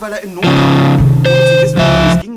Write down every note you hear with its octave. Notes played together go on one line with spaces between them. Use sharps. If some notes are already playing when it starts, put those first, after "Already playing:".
C#3 F3
C3 D#3
C5
C#2 F3 E5